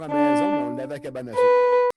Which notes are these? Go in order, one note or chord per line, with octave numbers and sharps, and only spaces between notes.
D4
B4